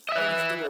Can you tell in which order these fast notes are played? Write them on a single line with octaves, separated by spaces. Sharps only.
D#5 E5 B4